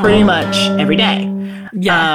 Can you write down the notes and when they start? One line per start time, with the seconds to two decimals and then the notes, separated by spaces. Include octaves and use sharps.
0.04 A1 G#2 D#3
0.42 G3